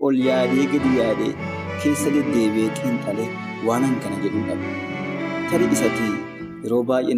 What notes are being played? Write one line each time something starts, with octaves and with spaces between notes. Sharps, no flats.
B2 F#3 B3 F#4 A4
E2 C#3 E3 G3 E4 G4
F#2 E3 G3 A4 C#5
B4 D5
G2 D3 F#3 B3 D4
A4 C#5
C#3 E3 A3 C#4
A2 F#3 A3 F#4 A4
C#3 E3 G3 E4 G4
E4
G2 E3 G3 C#4
D4 F#4
F#2 C#3 G3 D4
E4
E2 B2 A3 C#4
E4 G4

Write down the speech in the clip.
ol yaadee gadi yaadee keessa deddeebi'ee xiinxalee waanan kana jedhuun dhabe. Tarii isatti yeroo baay'ee